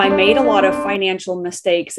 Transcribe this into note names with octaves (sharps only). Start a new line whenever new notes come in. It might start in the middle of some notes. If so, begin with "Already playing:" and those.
C4
D4
D4
D4
C4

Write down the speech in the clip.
I made a lot of financial mistakes.